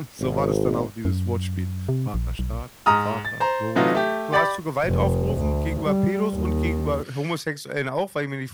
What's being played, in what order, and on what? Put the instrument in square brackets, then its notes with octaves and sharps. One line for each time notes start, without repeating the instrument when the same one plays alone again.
[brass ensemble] G#1
[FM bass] F#2
C3
A#1
B1
[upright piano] G#2 A#5 D#6 F6
A6
C5 A#5
C3 E3 F#3 A3 D#4 F4
A3 G4
G4 D5 B5 A6
[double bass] F1
D2
G3
D#2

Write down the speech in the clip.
so war das dann auch, dieses Wortspiel. Vater Staat, Vater, Sohn. Du hast zu Gewalt aufgerufen gegenüber Pedos und gegenüber Homosexuellen auch, weil ich mir nicht